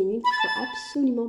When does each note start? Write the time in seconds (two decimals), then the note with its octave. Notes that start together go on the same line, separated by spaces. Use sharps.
0.24 B5
0.32 A6
0.39 A5
0.47 A6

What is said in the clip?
une huile qu'il faut absolument